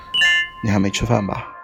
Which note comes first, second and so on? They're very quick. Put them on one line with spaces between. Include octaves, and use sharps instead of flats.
F#7 F7 A6 C7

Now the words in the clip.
：“你还没吃饭吧？